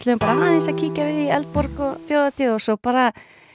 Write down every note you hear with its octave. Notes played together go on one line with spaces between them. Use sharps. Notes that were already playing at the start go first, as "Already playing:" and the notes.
E3 G4